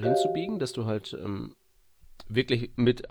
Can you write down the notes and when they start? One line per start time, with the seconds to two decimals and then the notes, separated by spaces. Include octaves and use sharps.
0.03 F#4 G4 C5 C#5 D#5 F5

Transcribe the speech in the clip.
hinzubiegen, dass du halt ähm, wirklich mit